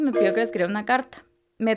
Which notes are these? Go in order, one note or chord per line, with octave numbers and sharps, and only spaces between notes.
F4 A#4 D#5